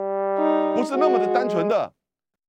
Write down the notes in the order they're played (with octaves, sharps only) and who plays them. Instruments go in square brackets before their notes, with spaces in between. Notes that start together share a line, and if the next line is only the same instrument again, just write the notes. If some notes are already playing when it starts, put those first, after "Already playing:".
Already playing: [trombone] G3
[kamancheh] D#4
[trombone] G#3 [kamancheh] F#4